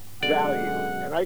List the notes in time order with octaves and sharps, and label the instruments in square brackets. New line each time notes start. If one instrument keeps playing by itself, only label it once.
[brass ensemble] F#2 B2 G#3 [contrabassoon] D3 [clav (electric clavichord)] D5 [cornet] F#5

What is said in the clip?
value, and I